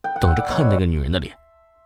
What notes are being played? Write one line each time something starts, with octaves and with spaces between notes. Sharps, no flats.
G5
F#5
E5
D5
B2 F#3 C#4 C#5